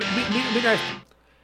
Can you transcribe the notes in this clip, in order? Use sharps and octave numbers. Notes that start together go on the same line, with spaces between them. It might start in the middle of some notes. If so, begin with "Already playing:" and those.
E2 G3
C3 F3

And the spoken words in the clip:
mira, mira, esto.